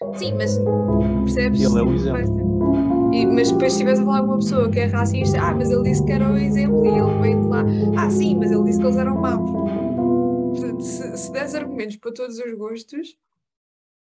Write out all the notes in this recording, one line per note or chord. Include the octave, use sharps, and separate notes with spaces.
G3 C#5
G#2 C5
G#2 B4
G#2 G#4
C#2 E4
C3
G#3
C#2
F3
F3
G#2
F3
C#4 E4
A#2
F4
A#2
F#4
C#4
F3 G4
G#3
G#3
A#2
E3
G2
G2
E3
D2 G4
A#3
G3
D2
G#3
G#3
G#3
A#4
D#3 A4
G#4
G#2 G4
G#2
A4
F3
A4
G#2
F3 G#4
G#3
F#4
F3
F4
G#3
F2 F4
F2
F2
E4
F4
F2
G3 E4
B2 E4
B3 F4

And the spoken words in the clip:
Sim, mas percebes? Ele é o exemplo. E, mas depois se estivesse a falar com uma pessoa que é racista, ah, mas ele disse que era o exemplo e ele vem de lá, ah, sim, mas ele disse que eles eram maus. Portanto, se, se des argumentos para todos os gostos.